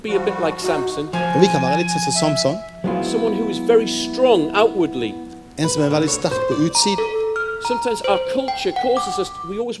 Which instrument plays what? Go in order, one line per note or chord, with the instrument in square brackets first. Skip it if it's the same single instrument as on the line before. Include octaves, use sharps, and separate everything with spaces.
[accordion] F3 G3 F#4
[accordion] D#4 [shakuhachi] F#4
[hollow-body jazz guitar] F3 [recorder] G#5
[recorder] E5
[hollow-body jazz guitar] F#3 G#3 B3 E4 F4
[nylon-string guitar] B4
D#3
D3
C#5
C5
D5
[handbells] A#5
A4
F6
A#5
C5
G5
F#5
D6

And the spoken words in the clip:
be a bit like Samson, Og vi kan være litt sånn som Samson. someone who is very strong outwardly. En som er veldig sterk på utsiden. Sometimes our culture causes us, we always